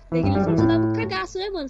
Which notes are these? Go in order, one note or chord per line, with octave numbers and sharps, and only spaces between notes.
E3
G2
G3
E3
A2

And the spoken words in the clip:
Que ele falou, você dava um cagaço, né, mano?